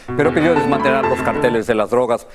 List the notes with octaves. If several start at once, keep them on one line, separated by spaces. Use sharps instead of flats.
B2
E2
B3
D3 A5
D2
B5
A3
F2 A5
F1
D3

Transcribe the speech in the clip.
pero pidió desmantelar los carteles de las drogas.